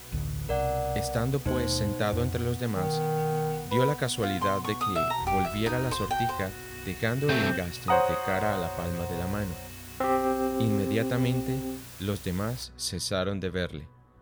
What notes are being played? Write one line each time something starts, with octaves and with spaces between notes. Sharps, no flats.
A1 D2 D3
C2 A#4 D5 F#5
D#2 B2 A3 D#4 C5
F2
D#3
B4
F4
C6
C#6
D#6
E5
A#5
G4
E5
D#4
C5
G5
C5
C3 A3 C4
C5 C#5 F#5 A#5 D#6
C4 G4